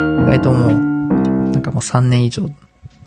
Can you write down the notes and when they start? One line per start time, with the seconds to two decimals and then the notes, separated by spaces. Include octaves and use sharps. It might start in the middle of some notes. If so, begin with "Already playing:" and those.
Already playing: D#2 F6
0.18 F#1
0.64 D3
1.10 C2